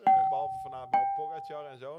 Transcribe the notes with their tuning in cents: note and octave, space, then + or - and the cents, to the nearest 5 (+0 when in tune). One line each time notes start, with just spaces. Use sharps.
G5 -35
G5 +15